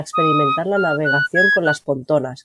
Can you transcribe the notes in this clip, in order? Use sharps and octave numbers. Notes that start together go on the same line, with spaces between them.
D#6
F6
F#6
G#6
F#6